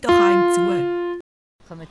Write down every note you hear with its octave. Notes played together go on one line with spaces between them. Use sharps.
F4